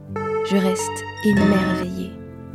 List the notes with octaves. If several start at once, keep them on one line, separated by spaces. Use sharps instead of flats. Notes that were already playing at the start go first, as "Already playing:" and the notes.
A4
A#5
A#6
F#3 D#4 A6